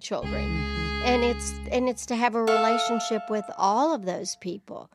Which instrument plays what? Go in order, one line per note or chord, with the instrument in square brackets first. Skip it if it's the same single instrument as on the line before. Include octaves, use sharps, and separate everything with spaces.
[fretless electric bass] C#2 [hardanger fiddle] G#4
[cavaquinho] A4 E5 F5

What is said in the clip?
children? And it's and it's to have a relationship with all of those people.